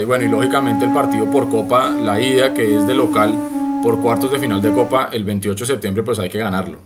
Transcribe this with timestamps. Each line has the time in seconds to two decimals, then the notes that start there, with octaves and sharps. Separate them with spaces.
0.18 C#4
1.85 D4
2.67 D4
2.95 D#4
3.12 C#4
3.22 D#4
3.26 D4
3.51 C#4
4.33 D4
4.62 D4